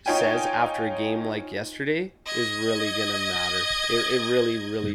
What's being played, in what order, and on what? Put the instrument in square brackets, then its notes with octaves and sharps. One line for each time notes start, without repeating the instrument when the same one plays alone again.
[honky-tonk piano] D#4 F4 C#5 G5 G#5
[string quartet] D#5 G#6